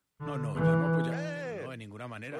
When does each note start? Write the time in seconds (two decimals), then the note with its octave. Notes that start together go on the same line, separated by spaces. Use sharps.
0.20 D3
0.55 E3